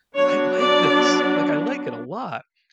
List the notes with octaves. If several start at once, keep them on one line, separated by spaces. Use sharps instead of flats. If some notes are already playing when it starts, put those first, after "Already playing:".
F#3 B3 D4 C#5
D5